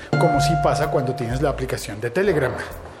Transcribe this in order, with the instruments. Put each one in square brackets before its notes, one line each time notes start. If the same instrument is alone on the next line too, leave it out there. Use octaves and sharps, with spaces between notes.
[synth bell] D3 [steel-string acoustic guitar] F5